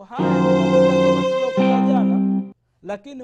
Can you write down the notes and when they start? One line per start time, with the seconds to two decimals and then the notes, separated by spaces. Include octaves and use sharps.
0.19 F#2 D#3 F3 C5
1.57 G3 C4 G5